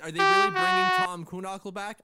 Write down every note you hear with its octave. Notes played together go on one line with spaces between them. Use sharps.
G4
F#4